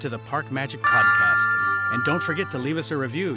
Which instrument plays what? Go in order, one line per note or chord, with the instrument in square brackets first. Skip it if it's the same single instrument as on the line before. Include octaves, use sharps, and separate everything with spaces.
[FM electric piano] D6 F6 [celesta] A6